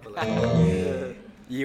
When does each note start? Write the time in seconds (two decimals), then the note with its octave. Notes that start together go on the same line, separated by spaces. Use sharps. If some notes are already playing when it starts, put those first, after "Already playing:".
0.21 A2
0.30 F2
0.39 A#2
0.47 E2
0.56 F#2